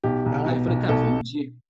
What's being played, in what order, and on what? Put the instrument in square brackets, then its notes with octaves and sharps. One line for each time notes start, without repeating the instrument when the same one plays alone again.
[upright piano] B1 G4
B1
B2
B1
B1 A4